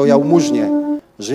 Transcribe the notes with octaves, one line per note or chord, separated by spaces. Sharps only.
A#3
D4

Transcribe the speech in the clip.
o jałmużnie, że